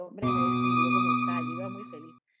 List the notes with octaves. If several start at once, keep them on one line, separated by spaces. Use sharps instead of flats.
B2 D6 D#6